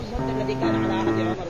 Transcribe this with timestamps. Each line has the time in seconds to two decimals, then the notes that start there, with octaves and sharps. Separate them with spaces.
0.19 C3
0.63 A2
1.07 A2